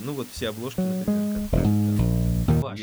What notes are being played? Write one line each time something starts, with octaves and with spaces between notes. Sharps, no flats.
F#3
G#3
E1 G2
G#2
A#1
D#2 A#2 D#3